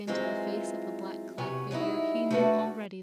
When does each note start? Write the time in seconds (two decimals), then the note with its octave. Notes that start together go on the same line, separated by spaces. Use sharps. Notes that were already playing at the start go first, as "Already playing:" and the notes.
0.07 E3 F#3 G#3 C4 F4
1.38 E2 C3 F#3 C#5 G#5
1.71 F#3 G#3 D#4 E4
2.31 A3 D4 F#4 B4 D5 F#5